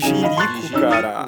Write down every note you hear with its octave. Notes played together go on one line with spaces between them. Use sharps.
C#3 F#3 D#4 G#5
D#5 F5 B5
A5 C6 C#6 F#6 A6
C#4 D#4 E6
D#6 F6 A6 C#7 D#7